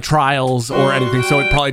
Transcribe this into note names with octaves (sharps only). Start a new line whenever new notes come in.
G3 F#4 C6 C#6
G5